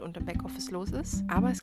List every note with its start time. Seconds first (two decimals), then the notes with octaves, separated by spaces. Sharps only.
0.20 C4
0.34 C4
0.87 D1
1.13 G3
1.35 F#3 C#4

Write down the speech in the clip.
und im Backoffice los ist. Aber es